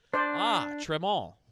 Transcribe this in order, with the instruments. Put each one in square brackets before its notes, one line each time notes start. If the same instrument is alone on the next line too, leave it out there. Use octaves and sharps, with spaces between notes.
[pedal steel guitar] D4 [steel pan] C5 D5